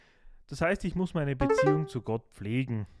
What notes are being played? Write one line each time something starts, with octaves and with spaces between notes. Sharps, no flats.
C#4
A4
C5
G4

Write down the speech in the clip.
Das heißt, ich muss meine Beziehung zu Gott pflegen.